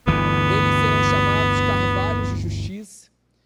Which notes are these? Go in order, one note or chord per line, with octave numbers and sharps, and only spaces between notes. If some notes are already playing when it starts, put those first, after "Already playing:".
G1 D2 E3 B3